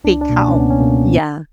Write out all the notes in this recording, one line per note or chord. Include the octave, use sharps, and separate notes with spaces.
C#2 D4
D4
B2 A#3
D4
C#4
C#2 B3
C#4
B2 A#3